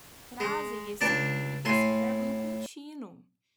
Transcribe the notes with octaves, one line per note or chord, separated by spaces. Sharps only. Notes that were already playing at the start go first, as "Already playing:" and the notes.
G#3
C#2 D4 D5
A2 G#5 C6